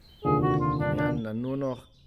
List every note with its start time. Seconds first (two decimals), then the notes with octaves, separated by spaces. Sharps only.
0.24 F1 D#2 D3 F3 G#4
0.42 F#4
0.61 F4
0.79 D4
0.97 D4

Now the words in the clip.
Die werden dann nur noch